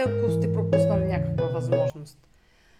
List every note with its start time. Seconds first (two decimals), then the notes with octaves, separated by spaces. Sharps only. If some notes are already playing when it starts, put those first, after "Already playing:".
0.06 G#2 A#4
0.28 E3
0.50 G#2
0.72 E3 C#5
0.94 D#2
1.17 C#3
1.38 B2 B4
1.61 B2
1.72 C#5